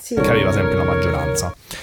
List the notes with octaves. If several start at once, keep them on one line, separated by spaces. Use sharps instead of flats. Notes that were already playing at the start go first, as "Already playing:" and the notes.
C2 D3 A#4 C#5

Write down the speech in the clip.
sì. che aveva sempre la maggioranza.